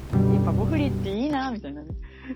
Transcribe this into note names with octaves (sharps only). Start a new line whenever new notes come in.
F#2 B2 D3 G3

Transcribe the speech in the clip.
やっぱボフリーっていいな、みたいなね。